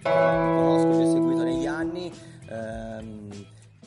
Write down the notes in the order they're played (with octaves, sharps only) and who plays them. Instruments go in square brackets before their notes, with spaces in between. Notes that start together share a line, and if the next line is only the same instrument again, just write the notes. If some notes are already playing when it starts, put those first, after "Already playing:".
[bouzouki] E3 E4 C#5